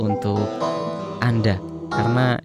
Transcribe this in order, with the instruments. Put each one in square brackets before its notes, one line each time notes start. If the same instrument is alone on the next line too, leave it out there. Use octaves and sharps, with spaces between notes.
[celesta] B4 G5
[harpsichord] A2
[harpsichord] E3 B3 [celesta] D5 E5 C6
[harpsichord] C#2 F#4 [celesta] G#5 C#6 F6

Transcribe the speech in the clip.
untuk Anda. Karena